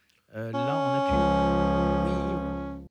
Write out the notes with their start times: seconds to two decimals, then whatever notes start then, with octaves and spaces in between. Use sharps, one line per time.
0.54 C#4
1.09 C#2 F3